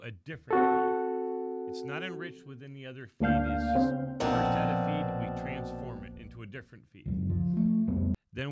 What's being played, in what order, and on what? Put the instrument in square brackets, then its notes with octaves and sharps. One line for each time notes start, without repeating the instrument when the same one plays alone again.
[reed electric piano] C4 F#4 A4
[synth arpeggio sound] D2 A#3 D4 F5 G6
C#3 C4
[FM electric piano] A#1 A#3 [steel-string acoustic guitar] B2 C4 D4
[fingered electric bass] C#2 F#2
F3
A3
C2 F2 G3 B3